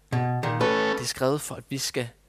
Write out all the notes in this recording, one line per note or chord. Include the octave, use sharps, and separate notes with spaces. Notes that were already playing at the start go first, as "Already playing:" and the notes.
B2
A#2 D#3
A3 C#4 A4 B4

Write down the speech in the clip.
Det er skrevet for, at vi skal